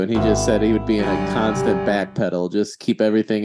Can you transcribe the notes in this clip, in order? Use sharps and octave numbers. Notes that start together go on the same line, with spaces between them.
G#1 B3 E4
D2 F#3 G3
C3 G4